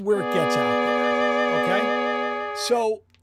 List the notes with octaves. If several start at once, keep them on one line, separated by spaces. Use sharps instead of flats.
B3 G#4 D5